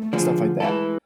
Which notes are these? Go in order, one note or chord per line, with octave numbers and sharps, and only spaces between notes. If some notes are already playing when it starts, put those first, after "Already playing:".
Already playing: A3
D3 F3 G#3
E3 G#3 A3 E4 A4